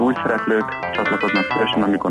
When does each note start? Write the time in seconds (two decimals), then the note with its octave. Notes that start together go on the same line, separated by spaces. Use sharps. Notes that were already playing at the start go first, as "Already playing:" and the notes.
Already playing: G2
0.16 E3
0.38 A3
0.61 C3
0.72 E5
0.83 F2 G4
0.95 F4
1.05 A3 D4
1.21 B4
1.28 D4
1.36 C5
1.51 B2 E5
1.73 E2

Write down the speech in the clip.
új szereplők csatlakoznak szívesen, amikor